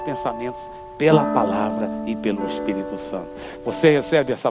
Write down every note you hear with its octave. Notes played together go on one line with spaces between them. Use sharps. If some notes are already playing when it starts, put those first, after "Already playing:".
Already playing: F#4 D5 A5
A3 D4 A4 D5
D4 F#4 B4 D5
D4 B4 E5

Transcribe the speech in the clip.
pensamentos pela palavra e pelo Espírito Santo. Você recebe essa